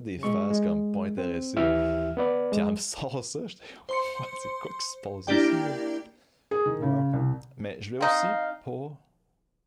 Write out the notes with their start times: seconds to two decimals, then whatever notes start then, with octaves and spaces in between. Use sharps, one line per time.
0.23 G#3 C#6
0.50 G#3
1.18 C4
1.57 D#2 E3 G4 E5 F6
2.17 B3 B4 D5
2.52 G#3
3.89 C5 C6 C#7
5.27 A#3 D4 E4 G4 D5 G5
6.51 G#4
6.66 D#3
6.82 C#3
7.13 C2
8.01 C4 D#4 F5